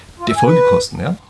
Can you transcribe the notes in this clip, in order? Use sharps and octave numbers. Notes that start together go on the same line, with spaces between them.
F4
E5
G#5
B4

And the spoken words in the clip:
der Folgekosten. Ja?